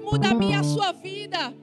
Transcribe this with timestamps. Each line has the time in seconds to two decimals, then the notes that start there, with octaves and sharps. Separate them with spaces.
0.12 C#3
0.21 G#3
0.30 A#3
0.40 G3
0.49 D3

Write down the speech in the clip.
muda a minha e a sua vida.